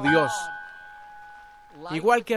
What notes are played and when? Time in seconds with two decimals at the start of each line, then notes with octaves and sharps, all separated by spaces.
0.05 G#5 F#6 G6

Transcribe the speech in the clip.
Dios. Igual que